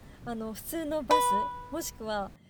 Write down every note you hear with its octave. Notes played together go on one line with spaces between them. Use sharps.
B4